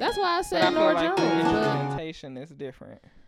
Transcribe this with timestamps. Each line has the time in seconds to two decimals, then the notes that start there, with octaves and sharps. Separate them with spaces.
0.08 G#5
0.62 F4 D#5 C6 D6
1.17 E3 F#4 A#4 G#5
1.43 B3 D4
1.63 C#3 C6 D6